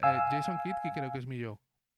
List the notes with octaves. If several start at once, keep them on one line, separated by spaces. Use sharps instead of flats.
F5 G#5 E6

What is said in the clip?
Eh, Jason Kidd, qui creu que és millor?